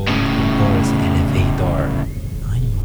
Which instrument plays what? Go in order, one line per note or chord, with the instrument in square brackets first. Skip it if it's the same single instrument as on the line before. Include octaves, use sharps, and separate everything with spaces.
[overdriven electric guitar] A2 C#3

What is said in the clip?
tungkol sa elevator.